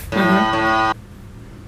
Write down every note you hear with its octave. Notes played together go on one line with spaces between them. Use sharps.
A2
A2